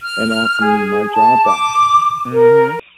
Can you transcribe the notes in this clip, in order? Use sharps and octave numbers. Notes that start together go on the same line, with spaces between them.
F6
G#4
A5
D6
A#4